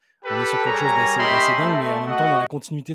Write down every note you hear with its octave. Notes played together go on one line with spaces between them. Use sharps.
G4 A4 B4
G3 G#4 A#4 C#5 A#5
C#4 G4 D#5 E5 B5 C6
A3
F#4 D#5 F#5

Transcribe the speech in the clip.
on est sur quelque chose d'assez d'assez dingue, mais en même temps dans la continuité